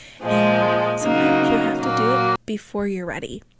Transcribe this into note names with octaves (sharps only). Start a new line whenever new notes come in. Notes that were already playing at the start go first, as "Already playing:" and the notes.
A#2 F3 G#3
C#3 F#3 A#3 D#4
A#2 F#3 A#3